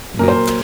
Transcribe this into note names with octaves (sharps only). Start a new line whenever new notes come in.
A#2 F#3 A#4
C5
A#4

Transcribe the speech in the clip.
Mm.